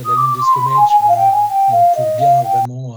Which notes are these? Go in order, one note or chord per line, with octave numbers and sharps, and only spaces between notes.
D#6
D6
D6
C6
B5
C6
G#5
G#5
G#5
F5
G5
G#5
G5
F5
D#5
F5
G5